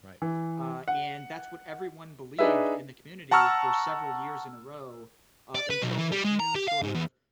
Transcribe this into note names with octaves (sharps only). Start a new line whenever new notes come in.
E3
F#5
D4 D#4 G#4 B4 E5
F#5 A5 A#5 C#6 E6 F6
D5
B4
B1
E3
G3
G#3
A#5
G4
F5
G#2
E2